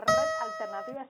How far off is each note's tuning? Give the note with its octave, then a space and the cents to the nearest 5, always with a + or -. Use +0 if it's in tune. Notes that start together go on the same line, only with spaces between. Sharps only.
D#5 +45